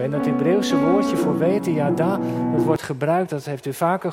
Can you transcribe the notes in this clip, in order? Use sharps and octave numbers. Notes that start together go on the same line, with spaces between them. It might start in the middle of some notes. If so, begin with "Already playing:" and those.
Already playing: A3
C#4
B3
C#4
C#4
B3
A3
E3
F#3
C#3
B2
F#3
E3
B2
B2
E3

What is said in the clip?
En dat Hebreeuwse woordje voor weten, ja, da, dat wordt gebruikt, dat heeft u vaker